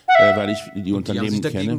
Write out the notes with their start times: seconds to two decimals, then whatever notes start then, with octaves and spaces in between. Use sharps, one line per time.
0.08 F#5
0.15 E5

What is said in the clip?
äh, weil ich die und Unternehmen die haben sich dagegen kenne.